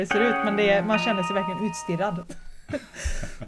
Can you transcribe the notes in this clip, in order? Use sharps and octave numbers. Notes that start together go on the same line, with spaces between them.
C#4 G#4 C#5 F#5 G5
F3
D#5 A#5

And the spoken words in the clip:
det ser ut, men det, man känner sig verkligen utstirrad.